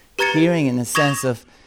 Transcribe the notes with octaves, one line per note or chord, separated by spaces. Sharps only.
G4 B4 A#5 G#6 A6 C#7
C#6 D#6 G#6 A#6 E7 F7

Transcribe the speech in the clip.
hearing in a sense of,